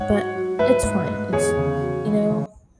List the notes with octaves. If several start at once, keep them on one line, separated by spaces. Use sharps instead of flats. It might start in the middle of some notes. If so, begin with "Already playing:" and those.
Already playing: G#2 C#5 F#5
F#3
F#3
G#2 B4 E5
G#2
G#2
E2 G#4 C#5
C#3
F#3
E3
C#3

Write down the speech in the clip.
But it's fine. It's, you know,